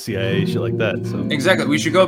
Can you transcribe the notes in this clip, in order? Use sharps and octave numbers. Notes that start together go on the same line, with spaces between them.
A#2
F#3 A#3
A#2
F#3 A#3
A#2
A3 C4
A#2
A3 C4
A#2